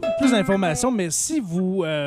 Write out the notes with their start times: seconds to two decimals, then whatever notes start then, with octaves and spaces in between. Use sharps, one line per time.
0.03 E5
0.23 C4
0.63 B3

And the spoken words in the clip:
plus d'informations, mais si vous